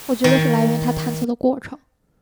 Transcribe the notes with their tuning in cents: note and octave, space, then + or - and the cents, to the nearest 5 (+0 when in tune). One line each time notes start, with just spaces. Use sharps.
D#3 +25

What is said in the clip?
我觉得是来源于他探测的过程，